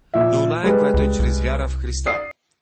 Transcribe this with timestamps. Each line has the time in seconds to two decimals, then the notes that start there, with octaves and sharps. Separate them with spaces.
0.14 A#2 F3 E5
0.63 G3 G#3 B4
0.94 C#2
1.19 C2
2.06 D5 D#6 C7